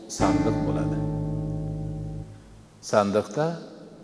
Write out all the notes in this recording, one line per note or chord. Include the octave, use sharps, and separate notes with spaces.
G#1 A2 D#3 D4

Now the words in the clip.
sandiq bo'ladi. Sandiqda